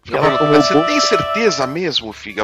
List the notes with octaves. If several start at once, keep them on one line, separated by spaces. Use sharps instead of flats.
D5 E5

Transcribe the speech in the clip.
Fica Ela tomou você tem certeza mesmo, filha?